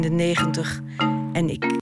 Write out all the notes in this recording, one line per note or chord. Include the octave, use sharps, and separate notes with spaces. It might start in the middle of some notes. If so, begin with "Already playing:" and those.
Already playing: C#3 A3 D#4
C#3 A3 D#4
C#3 A3 D#4
A#3 C#4 F4 A#4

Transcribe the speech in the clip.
de negentig, en ik